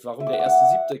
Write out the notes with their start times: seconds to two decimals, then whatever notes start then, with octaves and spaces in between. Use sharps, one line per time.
0.20 E5
0.27 D6
0.33 F#5
0.40 D6
0.46 F#5